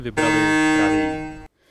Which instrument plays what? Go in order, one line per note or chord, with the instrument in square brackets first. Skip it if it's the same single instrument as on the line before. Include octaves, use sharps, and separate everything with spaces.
[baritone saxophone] D#3